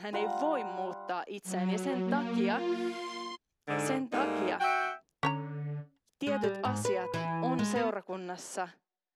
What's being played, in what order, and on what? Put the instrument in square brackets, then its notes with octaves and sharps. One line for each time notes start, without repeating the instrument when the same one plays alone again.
[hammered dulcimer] G3 F4 F#5 A#5
[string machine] F#3
A#3
F4
C6
[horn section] G#2 D3
G#2 G3 A3 A#3 D#4
F#4 E5 F#5 G5
[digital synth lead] D3 [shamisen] C#4 C#5 A#5
[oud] G#3
G3
G#2
B4
E3
G#3
B3